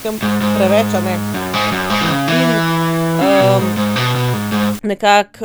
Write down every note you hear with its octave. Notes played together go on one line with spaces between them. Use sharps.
G#2
G#2
F#2
G#2
F#2
G#2
E3
C#3
E3
C#3
B2
G#2
G#2
B2
B2
G#2
G#2